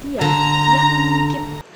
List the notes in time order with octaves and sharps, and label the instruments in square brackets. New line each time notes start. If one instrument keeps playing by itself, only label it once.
[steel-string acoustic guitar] D3 [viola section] A#5